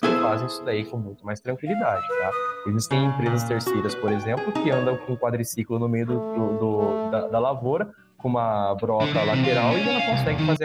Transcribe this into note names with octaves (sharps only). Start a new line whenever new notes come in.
B3 E4 G#4 A4 C5
F5
E6
B4
D#6
C#3
A#2
F#4
B4
G5
G#4
D#4
C#5
A3
A3
D3
E3
C3
F4
A#2
C#4
C#4
F5
C2
E2
D#3